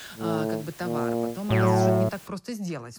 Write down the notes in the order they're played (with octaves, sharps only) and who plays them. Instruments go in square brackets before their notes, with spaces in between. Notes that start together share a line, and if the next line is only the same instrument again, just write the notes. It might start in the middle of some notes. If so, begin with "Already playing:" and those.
[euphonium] A2
A#2
[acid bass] A2 [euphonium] F#3